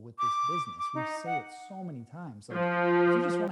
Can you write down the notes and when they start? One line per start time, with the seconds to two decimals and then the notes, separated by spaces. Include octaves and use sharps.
0.19 D6
0.78 D6
0.95 D#4
1.26 F#5
2.53 F3